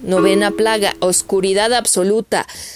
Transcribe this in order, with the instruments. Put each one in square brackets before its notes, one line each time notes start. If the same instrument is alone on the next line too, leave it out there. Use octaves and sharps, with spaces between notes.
[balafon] E4 G#4 C#6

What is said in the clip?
Novena plaga oscuridad absoluta.